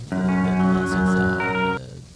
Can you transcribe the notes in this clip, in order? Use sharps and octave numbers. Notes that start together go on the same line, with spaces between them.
F#2
C#4
F#2
F#3
F#3
F#2
F#3
F#2
A#4
A#4